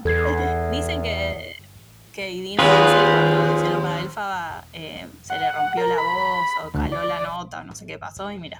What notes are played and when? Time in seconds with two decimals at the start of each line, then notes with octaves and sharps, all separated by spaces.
0.05 E2 A4 G#6 C7
2.59 D#2 C4 F4 G#4 B4
5.30 F#5
5.77 A#4
5.98 B5
6.74 D2
6.92 D5